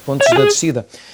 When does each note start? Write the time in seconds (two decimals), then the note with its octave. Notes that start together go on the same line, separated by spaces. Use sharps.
0.21 C#5
0.26 E5
0.32 F4
0.37 G#4